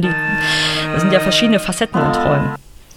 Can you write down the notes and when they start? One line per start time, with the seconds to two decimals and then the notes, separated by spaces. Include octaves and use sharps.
0.04 D#3 A5
0.77 D#5
1.94 G#3 B3 F4 A4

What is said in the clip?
Die, das sind ja verschiedene Facetten in Träumen.